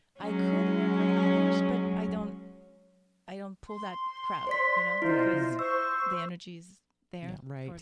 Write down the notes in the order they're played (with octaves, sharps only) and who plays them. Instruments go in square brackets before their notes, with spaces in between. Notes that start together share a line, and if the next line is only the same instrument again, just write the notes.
[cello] F#3 G#3 [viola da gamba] C#4
[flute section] C6
[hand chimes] C5 D5 B6
[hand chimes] E4 [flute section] F4 C5 D#5
[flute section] C5 C#6 [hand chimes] E6